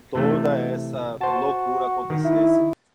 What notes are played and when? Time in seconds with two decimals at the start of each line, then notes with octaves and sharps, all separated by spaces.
0.15 C3 E3 A3
1.21 F#4 C5 A5
2.10 D#3
2.25 E4